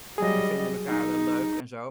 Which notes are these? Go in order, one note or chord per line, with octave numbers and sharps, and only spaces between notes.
F#3 G3 G#4 D#5
D#4